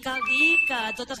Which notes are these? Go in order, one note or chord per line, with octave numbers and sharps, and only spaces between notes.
D7
D6
E7